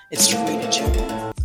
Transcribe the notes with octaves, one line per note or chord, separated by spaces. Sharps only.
A2 C4
A2 A#3
F3 A3
A3 A#3
F3 F4
A3 E4
A2